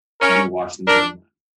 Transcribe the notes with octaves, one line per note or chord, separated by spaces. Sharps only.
C#4 A#4
D4 A#4